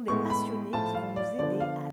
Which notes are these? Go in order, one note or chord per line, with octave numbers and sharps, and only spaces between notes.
A2 G#3 B3 C#6
B5
A2 F3 A3 F4 A5
F5
D5
D3 F3 B3 D4 D5
F5